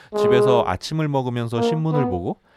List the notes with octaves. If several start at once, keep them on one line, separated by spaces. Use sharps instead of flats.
G#3
A#3
B3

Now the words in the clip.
집에서 아침을 먹으면서 신문을 보고